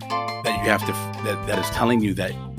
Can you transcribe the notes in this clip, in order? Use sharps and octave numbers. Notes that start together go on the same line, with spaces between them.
F4 A4 D5 C6
C6
F4 A4 D5 C6
C6
G4 B4 D5 A5
G4 B4 D5
E4 B4 D5 A5
B5
A5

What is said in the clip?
that you have to that that is telling you that